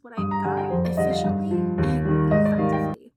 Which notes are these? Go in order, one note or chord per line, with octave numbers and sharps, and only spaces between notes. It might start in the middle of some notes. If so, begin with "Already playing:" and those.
G2 D#6
A#5
D3 G3 G#5
G5
F2 C5
D5
D3 G3 D#5
F5
G2
F3
D#2
D#3 G3
G#2 D#5
D5
D#3 G3 F5
G5